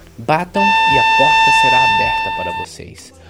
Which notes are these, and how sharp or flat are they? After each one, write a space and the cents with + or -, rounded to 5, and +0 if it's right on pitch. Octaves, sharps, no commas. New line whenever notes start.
A5 +25